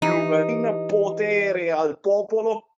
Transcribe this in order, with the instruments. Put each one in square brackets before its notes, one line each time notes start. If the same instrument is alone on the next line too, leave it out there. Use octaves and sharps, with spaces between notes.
[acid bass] E3 [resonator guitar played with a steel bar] D#4 [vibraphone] G4 D#5